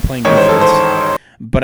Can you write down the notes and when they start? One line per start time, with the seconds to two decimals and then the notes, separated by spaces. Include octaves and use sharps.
0.25 A1 G#2 D#3 C#5
0.37 C5
0.49 A4
0.61 C5